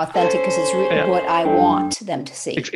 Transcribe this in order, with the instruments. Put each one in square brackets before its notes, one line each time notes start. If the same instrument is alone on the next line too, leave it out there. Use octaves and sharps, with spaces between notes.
[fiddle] C#4 C5 [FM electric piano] A4
[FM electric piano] F#2 G3 A3 [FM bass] D4 [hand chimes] G5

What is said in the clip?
authentic, because it's re- yeah. what I want them to see.